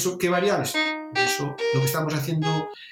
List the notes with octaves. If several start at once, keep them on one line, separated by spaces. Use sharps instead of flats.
F4
D#4
G4
A#4
G#4